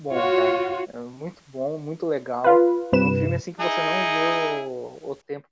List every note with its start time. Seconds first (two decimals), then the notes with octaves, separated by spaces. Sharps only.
0.12 F4 F#4 C#5
2.44 F4 B4
2.92 G2 C3 B4 E7
3.60 D#4 E4 G#4